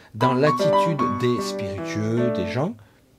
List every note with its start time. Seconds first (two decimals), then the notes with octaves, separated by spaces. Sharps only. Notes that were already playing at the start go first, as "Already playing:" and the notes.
0.20 B2 B5
0.47 C#6
0.59 G3 D4
0.73 B5
0.99 B2 C#6
1.38 G3 D4
1.78 E3
2.17 A3 D4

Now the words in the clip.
dans l'attitude des spiritueux, des gens,